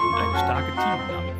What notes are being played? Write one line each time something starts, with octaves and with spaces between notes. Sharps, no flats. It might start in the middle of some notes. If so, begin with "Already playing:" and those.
Already playing: C#6
A#3
C#4 F#4
C4 C6
D#4 F#4
C4